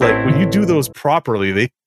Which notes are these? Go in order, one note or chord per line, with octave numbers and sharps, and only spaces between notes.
A1 A2 C4 E4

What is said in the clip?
Like when mm. you do those properly, they